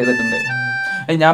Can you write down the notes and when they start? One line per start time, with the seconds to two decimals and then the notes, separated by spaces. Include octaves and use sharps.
0.02 A5
0.49 G5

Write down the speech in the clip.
ചെയ്തിട്ടുണ്ട്. ഞാൻ